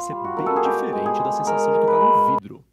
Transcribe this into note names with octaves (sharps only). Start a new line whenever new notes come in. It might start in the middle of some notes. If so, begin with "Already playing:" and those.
Already playing: F4
G3
F#4
B2 A#4
A4
G#4
G#3 G4
G#3
G#4
G#3
G#3 A#4
G#3
B4
G#3